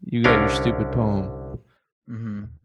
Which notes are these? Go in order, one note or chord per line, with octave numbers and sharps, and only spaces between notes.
C2 D3 C#4 D4 A#4 F5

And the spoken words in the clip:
You got your stupid poem. mm-hmm